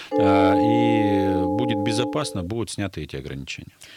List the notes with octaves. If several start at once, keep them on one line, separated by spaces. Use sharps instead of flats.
D4 A4 B4 C5 G#5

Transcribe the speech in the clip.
а, и будет безопасно, будут сняты эти ограничения.